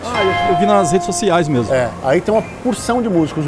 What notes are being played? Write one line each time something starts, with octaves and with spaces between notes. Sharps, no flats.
G#2 F4 E5 G#5 A#5 C6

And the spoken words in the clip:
Ah, eu vi, eu vi nas redes sociais mesmo. É, aí tem uma porção de músicos.